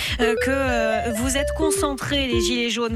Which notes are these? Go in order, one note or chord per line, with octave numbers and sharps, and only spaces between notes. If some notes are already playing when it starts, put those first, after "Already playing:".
A4
B4
C5
D5
F5
D5
E5
D5
G4
G4
F4